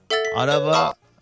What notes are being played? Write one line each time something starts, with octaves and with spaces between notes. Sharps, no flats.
A4 E5 F#5 E6 A6
B6
B4 C#5
F5 A5 B5 C#6 D#6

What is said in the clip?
Araba